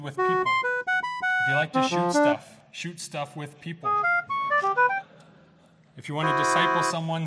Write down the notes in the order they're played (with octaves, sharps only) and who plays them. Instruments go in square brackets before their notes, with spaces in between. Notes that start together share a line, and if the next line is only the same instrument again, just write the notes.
[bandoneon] F#4
C6
B4
F#5
B5
F#5
C4
F3
D4
[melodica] G#4
F5
C#6
D5
G4
B4
G5
[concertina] E4 F#4 C5 D#6